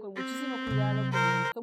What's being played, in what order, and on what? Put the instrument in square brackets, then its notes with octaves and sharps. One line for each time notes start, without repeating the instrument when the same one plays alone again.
[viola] C4
[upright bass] C3 F#3
[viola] A#4 C5